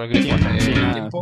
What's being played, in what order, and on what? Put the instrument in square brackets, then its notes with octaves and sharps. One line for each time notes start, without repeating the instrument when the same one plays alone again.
[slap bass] G3 C4 C#4
A1 F#2 D3 D#3
E1 E2 G#2 F3
D#1 A2 A#3 C4
A#1 G2 G3 C#4